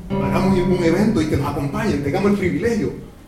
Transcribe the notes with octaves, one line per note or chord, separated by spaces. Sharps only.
C#3 G3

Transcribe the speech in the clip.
hagamos un evento y que nos acompañen, tengamos el privilegio